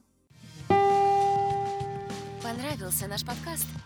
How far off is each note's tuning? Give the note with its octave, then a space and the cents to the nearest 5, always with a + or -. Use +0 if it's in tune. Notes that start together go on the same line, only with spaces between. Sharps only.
G4 +25